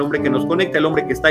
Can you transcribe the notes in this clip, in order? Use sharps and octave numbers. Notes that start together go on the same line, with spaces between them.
D3 G#3 D4
C3
F#2 D3 F#4